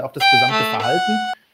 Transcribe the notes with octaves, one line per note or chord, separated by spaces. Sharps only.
G5
A3
F#5